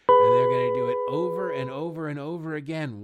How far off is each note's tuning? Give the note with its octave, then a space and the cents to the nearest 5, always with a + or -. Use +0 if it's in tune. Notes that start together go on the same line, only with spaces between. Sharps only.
G#4 +0 B4 +10 B5 +15